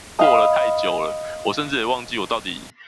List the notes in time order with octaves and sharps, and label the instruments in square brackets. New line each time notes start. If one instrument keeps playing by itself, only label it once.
[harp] D#5 F5 B5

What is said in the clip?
过了太久了，我甚至也忘记我到底